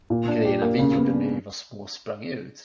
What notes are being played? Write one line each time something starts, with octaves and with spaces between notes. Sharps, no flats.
A#2
D4
G4
A#3
C#3
B3
D4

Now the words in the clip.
grejerna vi gjorde när vi var små och sprang ut.